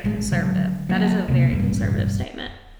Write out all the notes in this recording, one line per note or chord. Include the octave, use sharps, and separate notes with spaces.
A1 G#3
D3 F#3
F#3 A#3
D1 C3 A#3
E1 A1 G2